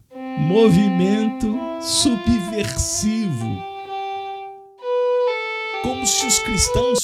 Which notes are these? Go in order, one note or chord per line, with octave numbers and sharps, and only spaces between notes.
C4
E4
F4
E4
F4
G4
G4
B4
A4
G4
A4
B4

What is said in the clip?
movimento subversivo como se os cristãos